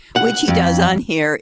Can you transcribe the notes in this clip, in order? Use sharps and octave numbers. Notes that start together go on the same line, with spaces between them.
F#5
F2